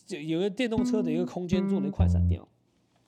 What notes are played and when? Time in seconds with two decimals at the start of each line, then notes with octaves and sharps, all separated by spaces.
0.78 B3
1.53 G3
1.99 F2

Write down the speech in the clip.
有个电动车的一个空间做了一快闪电哦。